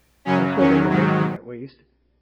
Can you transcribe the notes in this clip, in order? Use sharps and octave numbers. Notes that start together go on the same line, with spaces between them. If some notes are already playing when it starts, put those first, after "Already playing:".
F#2 C#3 F#3 C#4
E2 D#3 F#3 C#4
G#2 D#3 F#3